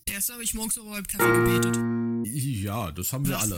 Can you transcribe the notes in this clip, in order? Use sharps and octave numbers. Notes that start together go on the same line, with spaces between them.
A#2 A#4